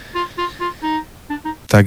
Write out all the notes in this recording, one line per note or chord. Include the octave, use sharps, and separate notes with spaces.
F4
F4
F4
D#4
D4
D#4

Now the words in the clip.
tak